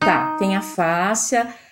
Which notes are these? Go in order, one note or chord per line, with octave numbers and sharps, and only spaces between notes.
D#4